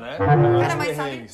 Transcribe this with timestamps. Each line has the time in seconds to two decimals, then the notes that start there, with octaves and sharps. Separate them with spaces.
0.19 G2
0.27 D3
0.35 A#2